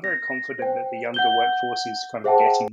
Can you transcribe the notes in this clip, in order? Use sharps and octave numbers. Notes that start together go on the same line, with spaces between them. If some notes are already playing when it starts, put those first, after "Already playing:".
A#6
C5 G5
F#5 G6 G7
G#4 C5 E5 F#5 G5 A5